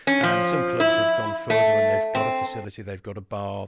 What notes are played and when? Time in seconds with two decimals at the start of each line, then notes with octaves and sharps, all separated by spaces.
0.07 C#4
0.23 F3
0.80 E4
1.50 A3
2.15 C4